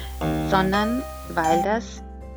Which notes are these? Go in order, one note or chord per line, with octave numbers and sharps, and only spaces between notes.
D#2
D#5
G5